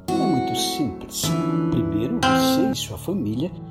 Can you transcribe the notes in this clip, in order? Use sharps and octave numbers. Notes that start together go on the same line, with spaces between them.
E3 G#3 C4 F#4
D3 E3 F3 C#4
C4 F6